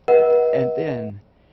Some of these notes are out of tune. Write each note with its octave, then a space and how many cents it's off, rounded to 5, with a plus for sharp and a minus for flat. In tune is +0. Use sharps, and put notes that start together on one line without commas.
B4 -40 D#5 +40 F#5 +0